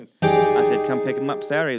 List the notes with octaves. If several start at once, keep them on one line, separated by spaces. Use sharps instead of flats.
D#4 G4 G#4 D5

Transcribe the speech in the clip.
Nice. I said, "Come pick them up Saturday.